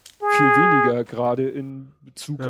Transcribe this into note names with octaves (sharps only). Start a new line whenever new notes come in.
G#4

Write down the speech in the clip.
viel weniger, gerade in Bezug ja.